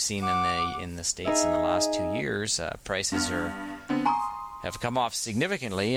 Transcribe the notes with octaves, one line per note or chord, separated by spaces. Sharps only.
F#5 D6
D#4 G#4 E5
G2 B3 F6
D3 B3 C4
G#5 A#5 C6 C#6 D#6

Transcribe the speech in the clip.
seen in the in the states in the last two years, uh, prices are have come off significantly,